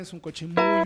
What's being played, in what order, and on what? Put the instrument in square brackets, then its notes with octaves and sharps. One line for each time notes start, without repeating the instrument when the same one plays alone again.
[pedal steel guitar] E4 [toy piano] B4 E5 A#5